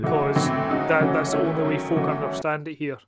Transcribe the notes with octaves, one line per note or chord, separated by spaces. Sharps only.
E3 A3 D#4 F#4
A2 E3 A3 C4
C#3 G#3 D#4 F#4
E3 A3 C#4 F#4
D#3 A3 C#4 E4
D#3 F#3 C#4
E3 A3 C#4 F#4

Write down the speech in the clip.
because that that's the only way folk understand it here.